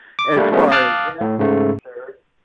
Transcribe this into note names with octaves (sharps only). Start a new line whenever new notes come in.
D6
G3 A3 A#3 D4
F#3 G#3 A3 B3 C#4
F5 A5 D6 D#6 F6 F#6
A2
G#2 C#3 A3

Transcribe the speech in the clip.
as far as that is concerned.